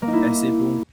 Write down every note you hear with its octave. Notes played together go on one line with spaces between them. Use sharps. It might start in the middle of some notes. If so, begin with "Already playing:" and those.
A#3
D#4
E4